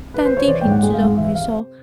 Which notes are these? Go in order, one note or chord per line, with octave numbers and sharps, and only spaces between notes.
B4
C5
C#5
E3 D5
G#2 G5
F#5
G#3
F5
G#2
E3 E5
F5